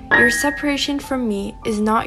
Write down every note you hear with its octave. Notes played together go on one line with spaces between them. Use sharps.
G#6 A#6